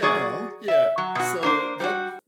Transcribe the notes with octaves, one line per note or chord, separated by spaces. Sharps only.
F#3 F#4 G#4 D5
E5
F#3
B2 F#4
A#3 D4 C5
G3 F#4